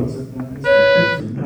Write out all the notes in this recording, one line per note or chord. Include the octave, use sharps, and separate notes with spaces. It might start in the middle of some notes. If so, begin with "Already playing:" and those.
B4 C#5